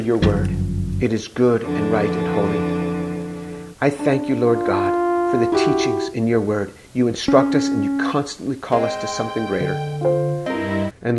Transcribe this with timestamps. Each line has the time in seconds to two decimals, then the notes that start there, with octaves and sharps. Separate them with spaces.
0.22 G1 F#2 F3
1.61 F2 D3 E3 D4
3.99 D4
4.48 F4
5.52 E4 F#4 G4
7.28 C#4
8.72 G#3 C4 G5
9.61 D3
10.01 F4 C5
10.46 G2 C4 E4 A#4 D#5